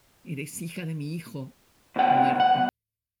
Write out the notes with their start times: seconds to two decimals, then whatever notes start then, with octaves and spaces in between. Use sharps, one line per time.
1.96 D2 B2 F#5 G5
2.40 F#5
2.56 B1